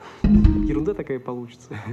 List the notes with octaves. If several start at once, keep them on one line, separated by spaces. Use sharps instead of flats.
G#3
F4
D#4